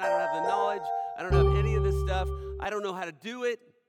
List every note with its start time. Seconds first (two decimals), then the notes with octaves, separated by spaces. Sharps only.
0.02 D5 E5 G5 A#5 G6
0.44 A#4 F5 G5
1.30 C#2 G4 D6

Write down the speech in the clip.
I don't have the knowledge. I don't have any of this stuff. I don't know how to do it.